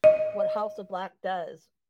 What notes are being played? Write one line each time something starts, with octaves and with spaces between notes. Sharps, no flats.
D#5